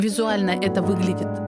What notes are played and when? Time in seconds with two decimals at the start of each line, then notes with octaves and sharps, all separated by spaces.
0.10 D4
0.28 B3
0.47 F#3
0.65 A2
0.83 G#2
1.01 D4
1.20 G#3